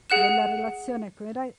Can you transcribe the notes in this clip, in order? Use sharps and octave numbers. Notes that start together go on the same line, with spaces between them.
G#4 F#5 F#6 E7